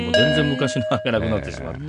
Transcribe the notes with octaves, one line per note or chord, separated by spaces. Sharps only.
D#5